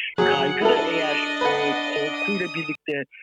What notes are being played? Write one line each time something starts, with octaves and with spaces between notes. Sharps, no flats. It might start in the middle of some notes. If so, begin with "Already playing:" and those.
F#3 G#4 F#5
D4 E4 A4 D#5
B4 F#5
D#6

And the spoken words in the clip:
kaygı da eğer e, korkuyla birlikte